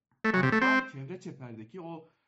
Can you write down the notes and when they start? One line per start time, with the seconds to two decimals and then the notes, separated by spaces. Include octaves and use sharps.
0.25 A3
0.34 F#3
0.43 C3
0.52 A3
0.62 C4